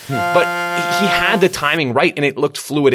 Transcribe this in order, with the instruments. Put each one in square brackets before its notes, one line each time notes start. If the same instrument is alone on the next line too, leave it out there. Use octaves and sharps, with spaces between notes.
[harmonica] F3 F5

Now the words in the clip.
Hmm. But he had the timing right and it looked fluid.